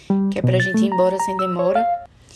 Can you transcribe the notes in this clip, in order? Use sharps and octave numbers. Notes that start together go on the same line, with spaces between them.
G3
B2
A6
A3
A#5
A#5
E6
C#5
F5